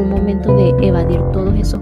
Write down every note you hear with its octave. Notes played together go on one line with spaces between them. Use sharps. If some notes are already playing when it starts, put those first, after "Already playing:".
F#3
C3 B4
F1 D4
F#1 E3